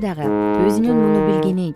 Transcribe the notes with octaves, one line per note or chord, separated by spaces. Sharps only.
G#2
D#3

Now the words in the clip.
дагы өзүнүн муну билгени